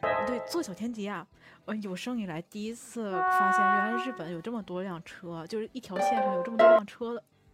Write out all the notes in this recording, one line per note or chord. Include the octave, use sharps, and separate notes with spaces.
A4 C5 D#5 E5 G#5
F#4
D5 G5
C5
F4 A#4 E5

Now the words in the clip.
对，坐小田急啊，我有生以来第一次发现，原来日本有这么多辆车，就是一条线上有这么多辆车的，